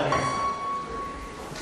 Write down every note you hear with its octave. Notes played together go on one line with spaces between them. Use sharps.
C#6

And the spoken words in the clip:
here.